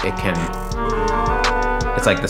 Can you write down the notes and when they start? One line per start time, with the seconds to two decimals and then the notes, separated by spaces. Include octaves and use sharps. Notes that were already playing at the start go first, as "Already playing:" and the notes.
Already playing: F#3
0.76 A#3
0.94 G#3
1.12 A#3
1.29 B3
1.84 B3
2.02 C#4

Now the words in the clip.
it can it's like the